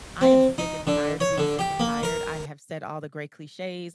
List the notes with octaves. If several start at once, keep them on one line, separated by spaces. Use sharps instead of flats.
C4
D#4
D3
C#5
D3
G4
A#3
A#4